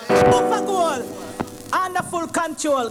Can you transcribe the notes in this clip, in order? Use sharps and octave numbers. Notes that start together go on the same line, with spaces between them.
G3 B3 D#4 F#4 B4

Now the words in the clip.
Goal. Under full control.